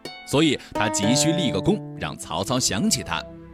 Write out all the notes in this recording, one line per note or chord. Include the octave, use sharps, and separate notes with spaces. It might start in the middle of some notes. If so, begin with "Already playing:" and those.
F#5
D#4
D3